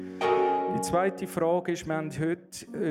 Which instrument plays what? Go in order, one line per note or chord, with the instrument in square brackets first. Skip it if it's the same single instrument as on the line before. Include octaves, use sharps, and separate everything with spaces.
[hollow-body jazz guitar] C#4 F#4 A4 A#4 D#5 G5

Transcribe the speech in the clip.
Die zweite Frage ist, wir haben heute